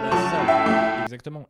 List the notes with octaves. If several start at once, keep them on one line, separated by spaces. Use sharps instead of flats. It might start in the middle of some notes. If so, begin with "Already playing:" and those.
Already playing: A3 C#4 A5
F#3 A5 C#6
A2
E5 G5
A3